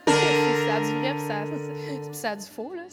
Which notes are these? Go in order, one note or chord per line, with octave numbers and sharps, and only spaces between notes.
D3 D4 A#4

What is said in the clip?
C'est- ça du vrai, puis ça, ça du faux,